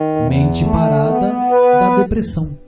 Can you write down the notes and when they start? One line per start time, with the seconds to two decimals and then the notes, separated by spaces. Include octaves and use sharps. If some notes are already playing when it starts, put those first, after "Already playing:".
Already playing: D#3
0.16 E2
0.61 A3
1.06 B3
1.51 B4